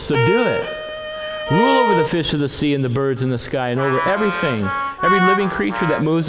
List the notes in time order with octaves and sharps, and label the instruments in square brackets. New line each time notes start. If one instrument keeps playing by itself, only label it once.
[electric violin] A#4
D#5
[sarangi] A#4
[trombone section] E3
F3
C#4
F#4
G2
A#2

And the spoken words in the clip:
Subdue it. Rule over the fish of the sea and the birds in the sky and over everything, every living creature that moves